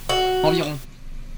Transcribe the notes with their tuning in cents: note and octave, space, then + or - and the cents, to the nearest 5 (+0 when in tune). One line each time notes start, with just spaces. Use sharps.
F#4 +5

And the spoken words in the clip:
environ.